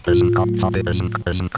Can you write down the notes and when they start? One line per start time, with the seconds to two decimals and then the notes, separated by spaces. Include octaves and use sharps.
0.07 A2 F4
0.41 F#3 A3
0.77 A2